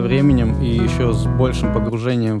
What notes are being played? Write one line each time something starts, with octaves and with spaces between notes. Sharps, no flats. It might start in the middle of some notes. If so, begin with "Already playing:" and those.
Already playing: F#3
C#3
D2
C#3
D2
F#3
B2 E3
B1
B2
B1
B2 G#3